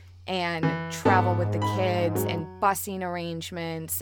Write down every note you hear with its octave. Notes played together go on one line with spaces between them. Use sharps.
E3
G#2 B3 A4 D5
B5
F#3